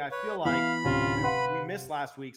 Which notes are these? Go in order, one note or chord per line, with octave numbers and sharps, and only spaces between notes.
B4 C#5
E3 B3 F5 B5
D1 C3 C#4 F4
B4 F5 F#5 C6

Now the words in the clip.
I feel like we'll do, we missed last week.